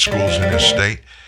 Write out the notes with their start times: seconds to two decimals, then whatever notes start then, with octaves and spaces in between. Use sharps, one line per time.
0.06 G#3
0.12 G3
0.27 F3
0.42 G3
0.52 A#3
0.62 G3